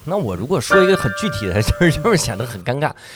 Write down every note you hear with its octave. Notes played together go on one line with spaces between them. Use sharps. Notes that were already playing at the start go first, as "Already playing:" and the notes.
D5 D6 F6 G6 A6